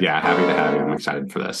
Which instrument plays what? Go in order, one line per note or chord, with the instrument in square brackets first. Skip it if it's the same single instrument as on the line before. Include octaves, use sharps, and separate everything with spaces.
[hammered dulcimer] G#3 A#3 B3 [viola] C#4 A4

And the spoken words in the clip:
Yeah, happy to have you. I'm excited for this.